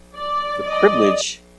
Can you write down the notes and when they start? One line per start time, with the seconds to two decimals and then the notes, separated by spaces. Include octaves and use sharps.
0.15 D5
0.63 D5 D#5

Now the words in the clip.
It's a privilege